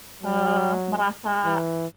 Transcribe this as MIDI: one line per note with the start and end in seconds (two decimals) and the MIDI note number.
0.23 1.01 54
1.45 1.87 52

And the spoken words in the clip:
uh, merasa